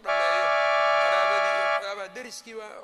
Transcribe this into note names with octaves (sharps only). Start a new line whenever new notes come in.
D5 E5 G#5 C#6 D6 F6